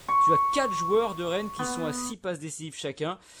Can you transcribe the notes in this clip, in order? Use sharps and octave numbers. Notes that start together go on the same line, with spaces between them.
C#6
B3